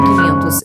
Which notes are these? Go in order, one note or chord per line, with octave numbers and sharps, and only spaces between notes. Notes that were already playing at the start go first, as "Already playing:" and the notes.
Already playing: F#2 C#3 G#3 B5 C#6
F#6